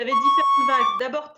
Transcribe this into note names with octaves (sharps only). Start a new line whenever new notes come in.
C#6
C#6
D6